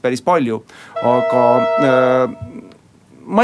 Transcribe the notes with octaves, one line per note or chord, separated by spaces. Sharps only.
A#4 E5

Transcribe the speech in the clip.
päris palju. aga ma